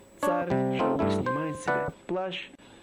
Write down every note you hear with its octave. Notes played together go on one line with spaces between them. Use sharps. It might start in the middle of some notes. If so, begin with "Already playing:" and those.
D4 C#5
C3 G3
A3 C4 D#4 F4
G2 G3 A3 E4
C5
B4 D5 E5 F#5 A5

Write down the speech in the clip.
царь Шауль снимает с себя плащ,